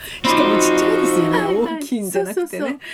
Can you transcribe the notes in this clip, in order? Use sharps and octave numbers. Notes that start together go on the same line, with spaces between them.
F3 C4 D#4 F#4 D5 B5 C6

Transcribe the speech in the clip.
す、しかもちっちゃいですよね、はいはい、大きいんじゃなくてね。